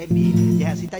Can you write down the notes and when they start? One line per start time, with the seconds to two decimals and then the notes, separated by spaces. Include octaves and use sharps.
0.10 A2 F3
0.34 A2 F3